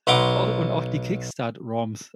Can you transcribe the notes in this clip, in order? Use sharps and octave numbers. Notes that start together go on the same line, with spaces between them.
B1 B4 F#5 A#5 C6 D6